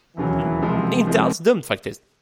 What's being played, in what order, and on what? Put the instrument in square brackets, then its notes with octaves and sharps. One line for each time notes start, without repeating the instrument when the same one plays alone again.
[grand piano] E1 D#2 C#3 F#3 [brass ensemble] E3
[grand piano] C2 C3 F3 G#3
C2 C3 F3 G#3